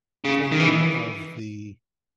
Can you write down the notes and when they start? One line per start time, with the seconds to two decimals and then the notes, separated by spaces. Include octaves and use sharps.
0.25 C#3
0.52 D#3
0.60 E3